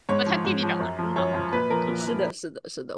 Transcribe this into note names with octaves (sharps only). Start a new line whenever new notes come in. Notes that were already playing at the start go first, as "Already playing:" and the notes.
G#2 C#5
F3
G#2
F3
F#2
F3
F#2 C#5
F3
A#2 B4
F3 A#4
A#2
F3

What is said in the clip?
他弟弟长得真蛮好看，客观是的，是的，是的。